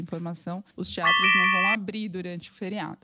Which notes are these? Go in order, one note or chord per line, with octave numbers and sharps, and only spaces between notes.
C#6 D6 A6 B6 G7
D6 A#6 D7 E7
D7